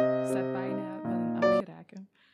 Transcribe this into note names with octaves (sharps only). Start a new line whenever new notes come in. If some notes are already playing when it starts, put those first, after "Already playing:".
Already playing: C3 D#5
C3
D#4
A#2
F#3 D5